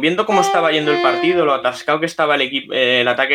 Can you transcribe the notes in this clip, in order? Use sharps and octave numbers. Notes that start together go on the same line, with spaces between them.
G4
F4